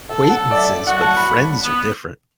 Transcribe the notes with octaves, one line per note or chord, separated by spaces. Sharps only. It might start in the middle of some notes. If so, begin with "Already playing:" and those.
A4
A5
A4 F#5
D5
E5
F#4 F#5
A5
B5
B5
B3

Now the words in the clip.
acquaintances but friends are different